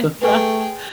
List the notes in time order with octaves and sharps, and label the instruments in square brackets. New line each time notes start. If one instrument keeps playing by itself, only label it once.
[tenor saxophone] A3 [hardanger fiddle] G#4 G5 [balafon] B4 G#5